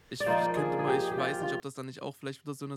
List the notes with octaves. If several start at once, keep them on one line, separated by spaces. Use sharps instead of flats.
D5
F3 A#3 D#4 C5
G#4
G#4
G4
G4
F4
F4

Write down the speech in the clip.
ich könnte mal, ich weiß nicht, ob das dann nicht auch vielleicht wieder so eine